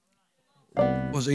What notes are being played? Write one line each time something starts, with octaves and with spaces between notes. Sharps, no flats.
C2 B3 D5 F5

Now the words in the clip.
Was there